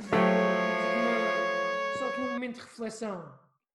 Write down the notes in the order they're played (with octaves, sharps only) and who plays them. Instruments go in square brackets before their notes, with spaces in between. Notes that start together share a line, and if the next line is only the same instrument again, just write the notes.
[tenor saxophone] F3 [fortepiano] F#3 G4 [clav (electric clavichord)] A3 [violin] C#5